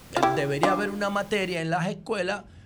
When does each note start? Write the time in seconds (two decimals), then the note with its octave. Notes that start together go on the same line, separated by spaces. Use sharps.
0.17 F4
0.23 E4 G4
0.63 D4 F4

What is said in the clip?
debería haber una materia en las escuelas